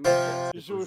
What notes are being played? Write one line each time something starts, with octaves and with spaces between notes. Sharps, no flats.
C3 F3 F4